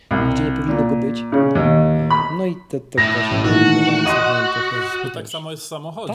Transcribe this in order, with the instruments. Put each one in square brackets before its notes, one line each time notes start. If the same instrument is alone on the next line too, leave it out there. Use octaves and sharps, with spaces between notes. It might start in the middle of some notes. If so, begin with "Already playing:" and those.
[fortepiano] C2
A#2
C#3
D#2
B5
[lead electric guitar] A2 E4 [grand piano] A#6
[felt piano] A1
[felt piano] D#3 E3 A3 [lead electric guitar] F#4
[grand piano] D#5 D#7 [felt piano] C6 D#6